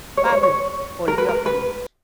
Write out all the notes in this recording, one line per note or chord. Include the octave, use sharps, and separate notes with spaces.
C#5
C5
C#5
C#5
A#4
B4
A#4
B4